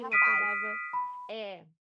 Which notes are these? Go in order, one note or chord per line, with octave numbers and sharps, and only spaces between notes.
D#6 F6 B6 D7 D#7
B5